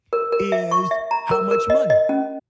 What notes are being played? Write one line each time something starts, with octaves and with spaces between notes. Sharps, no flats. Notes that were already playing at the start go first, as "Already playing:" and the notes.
A#4
A#4
E5
C#6
E5
A#5
A#4
A#4
D#5
D#5
C#4